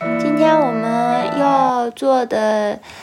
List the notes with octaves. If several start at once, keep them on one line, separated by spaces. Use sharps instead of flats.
E3 A#3 E4 D5 E5 C#7
E4 D5
F2 E3 A5
G#5 A#5